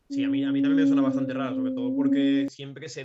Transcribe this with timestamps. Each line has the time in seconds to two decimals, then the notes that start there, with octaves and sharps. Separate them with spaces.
0.11 C#4
1.03 C4
1.49 C4
1.95 C#4